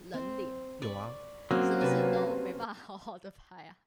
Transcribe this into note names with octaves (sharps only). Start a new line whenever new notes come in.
C4
D5 B5 C#6
F#3 A#3 C4 C#4
C3 B4 G#5 A5